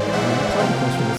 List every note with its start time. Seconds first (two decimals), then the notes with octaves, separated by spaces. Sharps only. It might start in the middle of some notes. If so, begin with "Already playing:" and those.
Already playing: G#2 E3 G#3 C5 D5
0.12 E5 F#5
0.59 C3 F3 A#3 F5 G5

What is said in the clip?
here. I mean, the part of the question is